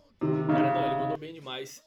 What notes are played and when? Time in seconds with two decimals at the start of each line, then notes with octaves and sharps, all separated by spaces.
0.21 C3 D#3
0.49 C#3 D#4